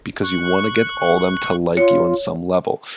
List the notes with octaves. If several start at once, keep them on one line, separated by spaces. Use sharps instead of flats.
C#6 F#6
F4 C#5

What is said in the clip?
Because you want to get all of them to like you on some level.